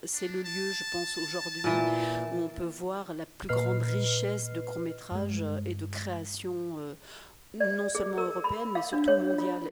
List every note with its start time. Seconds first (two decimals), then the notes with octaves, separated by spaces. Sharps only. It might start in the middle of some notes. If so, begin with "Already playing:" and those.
0.14 D4
0.44 A5
1.64 A#2 E3
3.49 A#2 B4 D#5 F6 C7
5.11 G2 G#3
7.60 D5
7.95 G#4
8.18 A#4
8.44 B5
8.75 F5
8.93 D4
9.08 C#5
9.38 F4